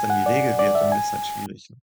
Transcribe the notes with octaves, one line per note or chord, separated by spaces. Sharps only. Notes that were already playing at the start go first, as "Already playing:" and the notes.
Already playing: G#5
F#5
D5
D5
E5
G#5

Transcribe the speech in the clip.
dann die Regel wird, dann wird's halt schwierig, ne?